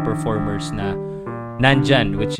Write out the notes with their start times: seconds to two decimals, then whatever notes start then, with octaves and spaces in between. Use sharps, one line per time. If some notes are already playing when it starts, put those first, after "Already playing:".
Already playing: A#1 D#3
0.35 A#1
0.81 G3
1.26 A#2
1.72 G2 D3
2.18 B3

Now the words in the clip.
performers na nandyan which